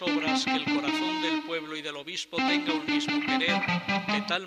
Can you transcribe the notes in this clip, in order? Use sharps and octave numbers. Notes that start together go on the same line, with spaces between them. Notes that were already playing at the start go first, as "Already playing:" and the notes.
D4
C4
C4
D4
D#4
C4
D4
D#4
D4
D4
C4
G3
F3
G3
G#3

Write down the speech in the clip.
obras que el corazón del pueblo y del obispo tenga un mismo querer, de tal